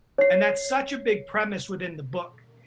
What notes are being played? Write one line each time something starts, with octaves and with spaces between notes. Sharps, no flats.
C#5 C7